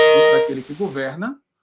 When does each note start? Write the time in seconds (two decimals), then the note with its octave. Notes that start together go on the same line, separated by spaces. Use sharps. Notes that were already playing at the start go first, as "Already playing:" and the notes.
Already playing: A#4 D#5